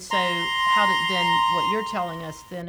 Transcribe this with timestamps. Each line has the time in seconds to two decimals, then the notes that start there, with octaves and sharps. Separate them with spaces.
0.11 A#5 C6